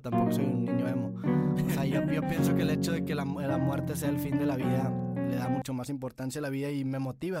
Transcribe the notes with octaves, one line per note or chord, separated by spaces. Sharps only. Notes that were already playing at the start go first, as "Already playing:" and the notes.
A#2 F#3 A#3 F4
D#4
D4
C#4
D#2 D3 F#3 B3 D4
D#4
C#4
C4
F2 C#3 F#3 A#3 C#4
F2 C3 E3 D#4
D4
D4
E2 B2 F#3 A3 C4 D4
C#4
C4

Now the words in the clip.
Tampoco soy un niño emo. O sea, yo, yo pienso que el hecho de que la, la, muerte sea el fin de la vida le da mucho más importancia a la vida y me motiva.